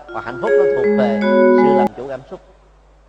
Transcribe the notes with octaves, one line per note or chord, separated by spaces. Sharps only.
F4
G#4 C#5
G#3
B3 F#4 C#5
G#3